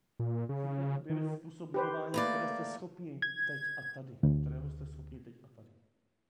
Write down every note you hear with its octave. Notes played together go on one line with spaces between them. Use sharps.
A#2
C#3
D#3
G4 B4 C5
A3 A#3 B4 D5
G#6
D2